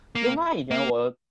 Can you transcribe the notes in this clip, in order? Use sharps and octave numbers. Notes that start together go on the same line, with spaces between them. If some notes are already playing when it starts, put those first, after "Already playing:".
A#3
A#3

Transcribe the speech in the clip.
另外一点，我